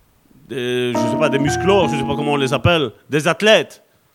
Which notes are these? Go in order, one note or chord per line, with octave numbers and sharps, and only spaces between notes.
A#3 D4 E4 D#5 E5 A#5
E2 A#2 F4 F#5 G6
A#3 E4 G#5